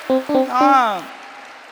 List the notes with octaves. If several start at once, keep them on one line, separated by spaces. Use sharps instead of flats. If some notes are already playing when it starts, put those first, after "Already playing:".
C4
D4
C4
D4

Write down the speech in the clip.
Nó